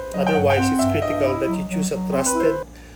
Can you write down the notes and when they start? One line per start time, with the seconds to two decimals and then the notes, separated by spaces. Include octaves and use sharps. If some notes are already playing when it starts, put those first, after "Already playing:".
Already playing: B4 C5
0.13 F#3 D#5
0.27 G5
0.35 G2 F#5
0.50 G5
0.57 C4 F#5
0.79 G2 E5
1.01 G2 D#5
1.24 E4
1.45 F#3
1.68 F#3
1.90 F#3
2.11 C4
2.26 B4
2.33 E4
2.40 C5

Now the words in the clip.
Otherwise, it's critical that you choose a trusted,